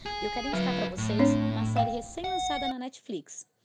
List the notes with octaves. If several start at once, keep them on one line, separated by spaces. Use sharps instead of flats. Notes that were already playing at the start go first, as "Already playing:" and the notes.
G#4
F#3 F4 B4
A2
C4 D4 C#5
F5 G5
F#5